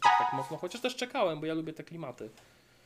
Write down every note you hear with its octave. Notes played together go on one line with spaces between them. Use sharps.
F#5 G#5 A#5 B5 D#6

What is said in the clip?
tak, tak mocno, chociaż też czekałem, bo ja lubię te klimaty.